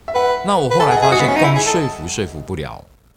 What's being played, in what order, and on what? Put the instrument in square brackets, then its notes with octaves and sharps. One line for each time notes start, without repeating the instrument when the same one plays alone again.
[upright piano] E5
[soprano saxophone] B4 [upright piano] F#5
[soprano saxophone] B4
[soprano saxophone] A4 [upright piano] G#5
[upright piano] F#5
[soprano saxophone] G#4
[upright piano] D#5
[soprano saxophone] G#4 [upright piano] E5
[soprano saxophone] F#4 [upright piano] D#6
[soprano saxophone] B3
C#4
D#4
E4
G#4
A4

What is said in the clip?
那我后来发现，光说服说服不了